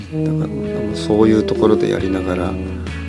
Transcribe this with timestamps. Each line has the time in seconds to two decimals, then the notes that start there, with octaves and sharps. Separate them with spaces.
0.10 D#3
0.43 G#3
0.87 E3
1.17 G3
1.55 F4
2.02 F#2